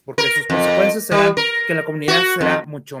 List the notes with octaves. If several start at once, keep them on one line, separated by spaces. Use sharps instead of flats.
A#4
F2
G3
A#4
F#4
F2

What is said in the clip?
porque sus consecuencias serán que la comunidad será mucho